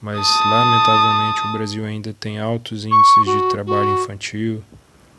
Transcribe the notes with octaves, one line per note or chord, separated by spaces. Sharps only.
A5 D#6
C#6
F#4
F#4